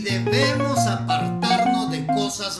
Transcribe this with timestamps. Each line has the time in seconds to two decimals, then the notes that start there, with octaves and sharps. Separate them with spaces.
0.09 A#2
0.27 G#4
0.32 A#2
0.43 C5
0.54 A#2
0.60 C#5
0.76 A#2 F5
0.99 A#2
1.10 F#5
1.21 F3
1.42 F#3 G#5
1.50 F#5
1.59 F5
1.65 C4 F#5
1.88 D#3
2.09 C4 F5